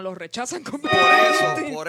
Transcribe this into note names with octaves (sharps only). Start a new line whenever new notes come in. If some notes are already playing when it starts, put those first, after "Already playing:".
F#4 G4 D#5 D#6 A#6